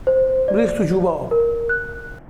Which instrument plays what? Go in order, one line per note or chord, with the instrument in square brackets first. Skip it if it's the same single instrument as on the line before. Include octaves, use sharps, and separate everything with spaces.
[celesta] C5
D5
A#4
F#6